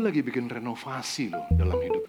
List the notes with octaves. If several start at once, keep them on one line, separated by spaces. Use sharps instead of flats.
F5
E2
B4
A4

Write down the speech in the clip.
lagi bikin renovasi loh dalam hidup